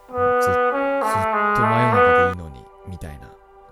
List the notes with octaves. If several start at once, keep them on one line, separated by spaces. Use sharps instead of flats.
B3
C#4
A3
G#3
A3
B3